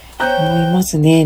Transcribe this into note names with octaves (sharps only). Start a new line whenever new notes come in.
C#4 C5 C#5 F#5 G5 A#5 F#6 G6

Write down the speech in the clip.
思いますね。